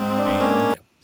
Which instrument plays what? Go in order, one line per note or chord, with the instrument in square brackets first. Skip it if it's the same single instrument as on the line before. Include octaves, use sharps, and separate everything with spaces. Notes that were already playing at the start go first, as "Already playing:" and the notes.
Already playing: [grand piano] G#2 [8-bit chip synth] C4
[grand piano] D4
[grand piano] A#3 [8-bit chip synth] C#4